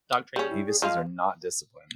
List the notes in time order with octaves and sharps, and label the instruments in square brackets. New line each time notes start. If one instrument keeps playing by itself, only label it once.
[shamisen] G3 C#4 [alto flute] G#4
[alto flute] E4
G#4
[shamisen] F3 G#3 F4 [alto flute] F5